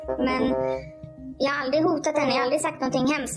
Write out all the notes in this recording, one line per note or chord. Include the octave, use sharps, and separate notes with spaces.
C3
B2
G#2
A2
C3
D4
C4
B3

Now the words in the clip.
Men jag har aldrig hotat henne, jag har aldrig sagt någonting hemskt.